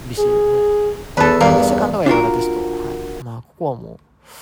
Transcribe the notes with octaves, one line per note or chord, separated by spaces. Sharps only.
G#4
E2 A4 B4
E2 G2 A#3
D4 F4 F#4 A#4